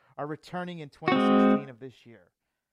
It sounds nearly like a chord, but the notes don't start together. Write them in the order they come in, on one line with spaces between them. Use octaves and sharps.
F#4 C4 G#3